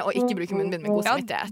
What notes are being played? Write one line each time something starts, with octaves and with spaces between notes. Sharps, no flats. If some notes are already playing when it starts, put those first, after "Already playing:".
B3
G3
G#3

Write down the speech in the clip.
og ikke bruke munnbind med god Ja, samvittighet.